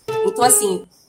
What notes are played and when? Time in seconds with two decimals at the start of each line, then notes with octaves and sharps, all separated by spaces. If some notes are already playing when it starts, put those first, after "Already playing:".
0.08 A4
0.42 G#4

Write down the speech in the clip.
Então, assim,